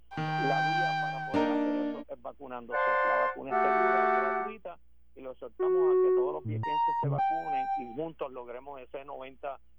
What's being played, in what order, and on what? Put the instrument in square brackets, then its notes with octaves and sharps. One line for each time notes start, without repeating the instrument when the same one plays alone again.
[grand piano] D#3 [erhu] G5
[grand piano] A#3 D#4 A#4 [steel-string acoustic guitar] D4
[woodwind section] C5 D5 F5 F#5 A5 C6
A3 F#4 G4 A4 F#5
[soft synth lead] F#4
A2
A#5
C#3
G5